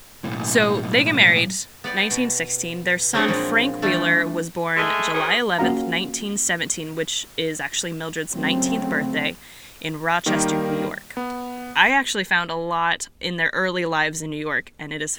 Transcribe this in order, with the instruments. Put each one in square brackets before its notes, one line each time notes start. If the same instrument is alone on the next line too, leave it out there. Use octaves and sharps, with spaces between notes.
[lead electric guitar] B1 A2
[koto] B3 D5 G5
B2
F#3 B3 C4 D4 G#4 C#5
A#2 F3 F#3 G#3
E3 G3 A3 D4
[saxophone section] G#3 A3
G#2 B2 D#3 C#4 G#4
[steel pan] A#3 C#4 F#4 F5 A#5
[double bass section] C#3 F#3 A3 C4
[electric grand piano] D#3 G3 A#3 A#4
B3